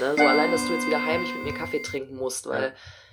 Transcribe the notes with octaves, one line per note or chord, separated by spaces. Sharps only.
B3 D4 C5 F#5 C7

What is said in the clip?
Ne? So allein, dass du jetzt wieder heimlich mit mir Kaffee trinken musst, weil